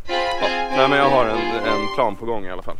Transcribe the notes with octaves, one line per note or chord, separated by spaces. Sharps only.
C4 F4 G#4 B5
C4 F4 G#4 G#5
C4 G4 G#5
B3 D#4 G4 G#5
B3 F4 G#4
D4 G4 C6